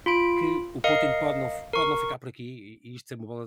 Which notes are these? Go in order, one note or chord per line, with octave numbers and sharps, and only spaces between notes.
F4 B5 D7
A#4 D#5 F5 C#7
A#4 C#6